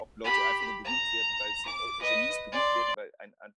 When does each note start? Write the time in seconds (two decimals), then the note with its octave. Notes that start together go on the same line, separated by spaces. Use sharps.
0.24 G4 B5
0.84 A#5
1.66 D6
2.00 B4 D#5
2.52 D5 C6